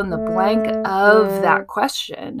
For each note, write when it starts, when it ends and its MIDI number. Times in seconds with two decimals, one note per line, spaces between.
0.12 0.88 57
1.06 1.58 55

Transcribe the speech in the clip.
in the blank of that question